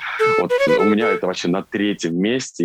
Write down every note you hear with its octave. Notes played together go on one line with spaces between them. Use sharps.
A4
B4
C#5
B4
A4
A4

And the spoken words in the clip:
Вот у меня это вообще на третьем месте.